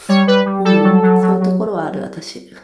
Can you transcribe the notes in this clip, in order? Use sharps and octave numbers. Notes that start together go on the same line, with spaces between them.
G3 C#5
G3 B4
G3
G3 A4
F#3
F#3
F#3
F#3